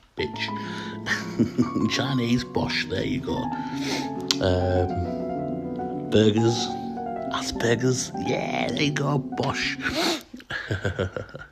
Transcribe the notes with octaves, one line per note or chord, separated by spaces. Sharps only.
A2 A5
A2 A#5
G#3 B5
F3
A2
A2
G#3 C#6
F3
C#3
C#3
D6
B3 C#6
F#3 C6
C#3 C#6
C6
C#3
B3
F#3
E2 A#5
E2
D#3
C3
E2
E2 A#5
A5
D#3 G#5
A5
C3
C#3
C4 A5
A3 G#5
F#3
C#3
C4
A3 G5
F#3 F#5
F2 F5
B3 E5
F#3 E5
F5
D3 E5
F2
B3
F#3 F#5
D3
A#2
A#2
A#3 G#5
F#3 G5
F#5
A#2 G5
A#2
A#3 F#5
F5
F#3 E5
C3 F5
C4
G3 A5
E3
C3
C4
G3 G5
E3 G#5
G5
B2
C4
A3
F#3
B2
C4
A3 F#5
F#3
C#3
C4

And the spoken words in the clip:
bitch. Chinese bosh, There you go. Um, burgers, Asperger's. Yeah, there you go, bosh.